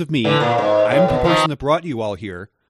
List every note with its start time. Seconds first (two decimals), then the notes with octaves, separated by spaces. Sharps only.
0.25 D3 E3
0.40 A#2
0.58 G#2
0.91 A2
1.08 B2
1.24 D#3 F3